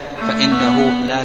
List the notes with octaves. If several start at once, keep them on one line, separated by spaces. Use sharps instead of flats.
A3
B3